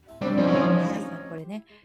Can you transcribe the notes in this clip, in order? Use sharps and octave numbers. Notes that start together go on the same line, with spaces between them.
G3 C4 D4
F3 C#4 D#4
F#3
F3 C#4 D#4